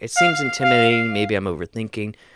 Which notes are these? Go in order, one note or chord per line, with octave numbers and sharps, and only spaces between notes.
F5
F5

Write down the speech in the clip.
It seems intimidating. Maybe I'm overthinking,